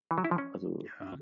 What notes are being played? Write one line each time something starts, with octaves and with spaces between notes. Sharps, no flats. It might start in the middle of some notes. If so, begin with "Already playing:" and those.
E3
F#3
E4
F3
C#4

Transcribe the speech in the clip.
Also ja.